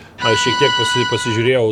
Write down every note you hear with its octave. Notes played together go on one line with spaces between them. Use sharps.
B5 F#6